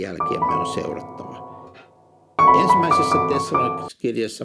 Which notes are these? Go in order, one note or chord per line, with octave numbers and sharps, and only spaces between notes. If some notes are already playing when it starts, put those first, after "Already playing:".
D6
B5
C#6
C#6
B5
B5
D6
D6
C#6
D6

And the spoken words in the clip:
jälkiemme on seurattava. Ensimmäisessä Tessalonikas-kirjassa